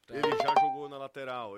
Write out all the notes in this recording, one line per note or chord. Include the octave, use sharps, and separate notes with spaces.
A#4
A4
F5
A#5
G5